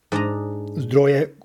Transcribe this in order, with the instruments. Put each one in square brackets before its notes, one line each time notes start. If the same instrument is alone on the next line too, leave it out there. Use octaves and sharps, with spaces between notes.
[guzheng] G#2 D4 D#5 A#5